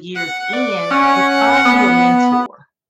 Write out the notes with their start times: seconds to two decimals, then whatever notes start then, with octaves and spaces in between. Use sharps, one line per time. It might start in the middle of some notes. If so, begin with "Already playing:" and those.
0.16 F#5
0.54 D5
0.90 C#4 F#5
1.65 B3